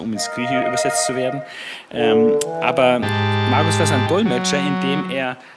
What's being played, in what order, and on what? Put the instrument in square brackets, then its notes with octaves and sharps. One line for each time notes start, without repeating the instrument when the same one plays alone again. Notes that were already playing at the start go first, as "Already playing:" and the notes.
[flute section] A#4 D#5 F5
[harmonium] D3
E3
[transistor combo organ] G#2 G4 A5
F#3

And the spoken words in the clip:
um ins Griechische übersetzt zu werden. Ähm, aber Markus war sein Dolmetscher, indem er